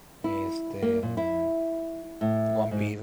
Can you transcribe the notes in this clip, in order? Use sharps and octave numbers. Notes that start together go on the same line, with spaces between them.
E4
A#3
A#2
E4
A2
G#2